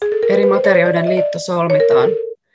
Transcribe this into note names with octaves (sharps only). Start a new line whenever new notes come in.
G#4
A4
A#4
B4
B4
C5
C#5
C#5
D5
E5
D#5
D5
C#5
A#4
A#4
A4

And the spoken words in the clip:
Eri materioiden liitto solmitaan.